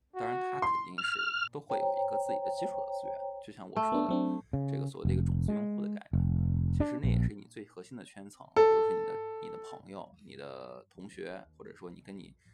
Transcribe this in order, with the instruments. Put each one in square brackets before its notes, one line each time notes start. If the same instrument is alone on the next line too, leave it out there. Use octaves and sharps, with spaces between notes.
[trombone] F#4
[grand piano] C6
[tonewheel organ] F6
[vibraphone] C5 C#5 G5 A#5
[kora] A3
[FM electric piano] B3 D4
F#3 C4 D4
[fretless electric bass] C#3
F1
G#3
F1
D4
A#1
[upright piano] A4